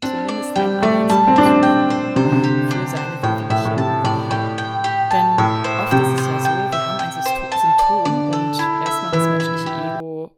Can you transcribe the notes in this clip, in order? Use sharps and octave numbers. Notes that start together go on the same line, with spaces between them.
C4 D4
D5
G3 G5
A3 D5
G3 A5
C4
D4 C5
C4
G5
C5
C3 C5
D3
C3
G4
D4
C5
A2 G5
A2 E5
A2
C3 A5
A2 D5
A2 G4
G5
G4
A5
A2 E5
C5
C3 G5
C5
G5
E5
G5
C5
A5
D5
D3 D5
A4
E4
E5
E3 E4
E5
G4